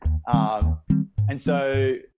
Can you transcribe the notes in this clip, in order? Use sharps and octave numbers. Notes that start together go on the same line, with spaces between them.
D#2
D#3 G3 C4
D#2
D#3 G3 C4
G#2
F3 C4
G#2